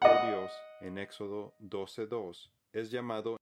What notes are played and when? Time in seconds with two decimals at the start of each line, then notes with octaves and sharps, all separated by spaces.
0.02 D#5 F#5